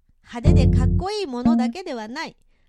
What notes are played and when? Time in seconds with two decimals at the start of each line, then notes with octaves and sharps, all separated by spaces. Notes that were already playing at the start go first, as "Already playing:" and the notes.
0.45 G1 F2 D3
1.45 A#3